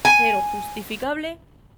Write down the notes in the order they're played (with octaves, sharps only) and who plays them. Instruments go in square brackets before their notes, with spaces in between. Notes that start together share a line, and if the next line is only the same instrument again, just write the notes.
[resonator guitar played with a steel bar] G#5